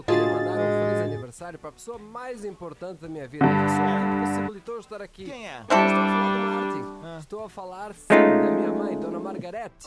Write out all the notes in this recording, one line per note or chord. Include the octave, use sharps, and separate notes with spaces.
A2 D4 F4 F#4 G#4 D#5 A5 A6
G#3
G2 D3
G3 C4 D4 E4 A4
G#3 A3 C#4 D#4 F4